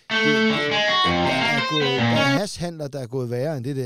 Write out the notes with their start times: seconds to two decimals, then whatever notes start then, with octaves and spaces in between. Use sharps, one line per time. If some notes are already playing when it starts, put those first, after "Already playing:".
0.11 A3
0.50 D3
0.71 G#3
0.88 F#4
1.05 F2
1.24 C3
1.40 A#3
1.59 C5
1.82 B3
1.98 A#2
2.16 C#4